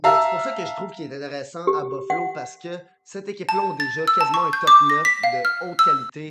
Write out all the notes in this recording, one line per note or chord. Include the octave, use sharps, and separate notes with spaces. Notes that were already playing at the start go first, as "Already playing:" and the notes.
E5 F5 A5 A#5 E6
G4
F#5
A5
A6
E6
A5
C#6
G6
D6
A#6
B6
F5
F6
E6